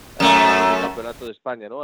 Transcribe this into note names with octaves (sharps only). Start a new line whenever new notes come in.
F#2 A3